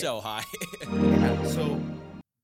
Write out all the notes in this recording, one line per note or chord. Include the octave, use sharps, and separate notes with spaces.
C#6
D#6
F2 D#3 G3 A#3 D#6
F6